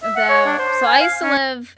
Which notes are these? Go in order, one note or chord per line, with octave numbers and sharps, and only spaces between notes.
E5
F#5
C#5
D4
C5
G#5
F5
C#4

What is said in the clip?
the so I used to live